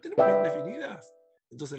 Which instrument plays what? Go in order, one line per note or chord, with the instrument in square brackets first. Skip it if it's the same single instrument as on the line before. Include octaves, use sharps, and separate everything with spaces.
[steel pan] B4 D5 E5 G5